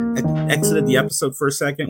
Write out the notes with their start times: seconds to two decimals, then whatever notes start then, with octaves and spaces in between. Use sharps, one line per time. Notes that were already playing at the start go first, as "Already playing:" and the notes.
Already playing: A#3
0.24 D#3
0.62 G#3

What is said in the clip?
ex- exited the episode for a second.